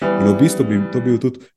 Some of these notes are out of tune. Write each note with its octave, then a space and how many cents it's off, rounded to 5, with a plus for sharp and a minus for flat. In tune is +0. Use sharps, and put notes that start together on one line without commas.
E3 +0 G3 +0 B3 +25